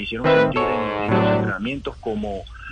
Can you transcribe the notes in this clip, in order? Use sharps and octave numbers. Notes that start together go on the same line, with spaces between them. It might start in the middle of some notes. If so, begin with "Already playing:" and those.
D#3 C4 B4 E5
G#2 A4 C#5
A2 C3 F#3 D4